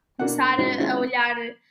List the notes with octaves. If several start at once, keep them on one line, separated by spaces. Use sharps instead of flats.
B2 A#3 D4 F#4 F#5
G#2 C#4 D#4 F#4
D#3 G#3 C4 C#4 E4 F4